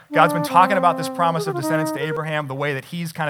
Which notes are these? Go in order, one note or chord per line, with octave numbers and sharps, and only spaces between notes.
D4
C4
G#4
G4
F4
D#4
A#4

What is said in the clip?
God's been talking about this promise of descendants to Abraham the way that he's kind